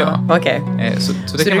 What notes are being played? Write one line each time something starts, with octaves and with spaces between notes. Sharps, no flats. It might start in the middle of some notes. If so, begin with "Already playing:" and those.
Already playing: F#3
B2
B1 B4
B1
F#3
B2
F#2
F#2